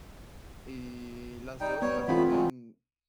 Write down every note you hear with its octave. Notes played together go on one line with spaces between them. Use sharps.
G3 D#4 G5
G3 B3 C#5
E3 A3 B3 C4 F4 B5
F#3 G#3